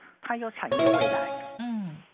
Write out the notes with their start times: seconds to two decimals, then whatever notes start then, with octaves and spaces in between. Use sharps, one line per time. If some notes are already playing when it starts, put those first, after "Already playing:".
0.72 C#5
0.79 E4
0.86 C#5
0.94 F5
1.01 C#4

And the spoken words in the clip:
它有产业未来，嗯；